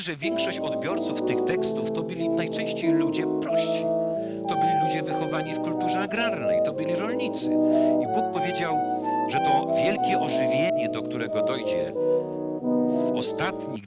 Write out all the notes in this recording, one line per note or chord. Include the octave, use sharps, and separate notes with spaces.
A2 G3 C4 E4
D#4
A2 G3 B3 D#4 E4
F#4
C3 E3 A3
C3 E3 A3 E4
D#4
D#3 A3 C4 D#4 E4
F#4
E3 A3 D#4 E5
E5
A2 E3 G3
G5
D#3 F#3 C4
G5
B2 G3 D#4
F#5
A2 G3 B3 E5
D#5
A2 G3 C4 D#4 C5
B4
B2 G3 B3 D#4
E5
A2 F#3 A3 F#5
G5
A2 F#3 B3 D#4 F#5
A5
E3 G3 C4 G5
E5
B2 A3 C4 D#4 F#5
E5
B2 A3 D#4
A2 G3 D#4 D#5
C5
D#3 F#3 B3 D#4 B4
C3 D#3 F#3 B3 D#4
E4
A2 G3 D#4 A4